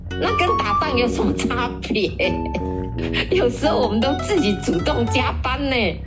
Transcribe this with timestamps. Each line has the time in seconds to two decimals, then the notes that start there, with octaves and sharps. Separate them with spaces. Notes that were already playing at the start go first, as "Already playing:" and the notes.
0.11 F#2 F#4
0.28 D5
0.47 E2 C#6
0.64 D6
0.81 F#2 C#6
2.24 E2 A5
2.60 F#2
2.95 E2
3.30 F#2
3.65 G#2 G#5
3.83 G#5
4.01 B2 F#5
4.19 E5
4.37 C#3 F#5
4.72 D3 F#5
4.79 E5
4.86 F#5
5.07 A4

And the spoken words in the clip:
那跟打仗有什么差别？有时候我们都自己主动加班呢，